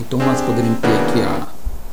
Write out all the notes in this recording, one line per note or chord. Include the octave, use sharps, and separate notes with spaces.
C4 D4 G4 G#4
C#3 E3 A#3 B3 D4 F#4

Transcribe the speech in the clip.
Então nós poderíamos ter aqui a